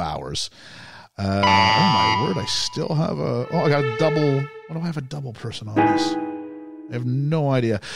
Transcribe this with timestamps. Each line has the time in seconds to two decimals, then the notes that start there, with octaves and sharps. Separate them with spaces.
1.43 A5 B5
3.46 A4
5.76 D#4 E4 G#4 B4 G5 G#5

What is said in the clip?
hours. Uh, oh my word! I still have a. Oh, I got a double. What do I have a double person on this? I have no idea.